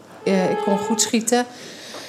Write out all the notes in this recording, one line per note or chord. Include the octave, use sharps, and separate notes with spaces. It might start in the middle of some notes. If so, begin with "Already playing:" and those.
G#4 A4